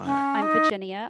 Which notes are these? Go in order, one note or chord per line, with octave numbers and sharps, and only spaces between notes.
C#4
D#4